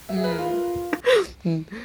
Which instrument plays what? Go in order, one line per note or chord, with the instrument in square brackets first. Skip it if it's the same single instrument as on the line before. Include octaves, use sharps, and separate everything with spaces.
[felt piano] E5
G#4
B4
A#4
F4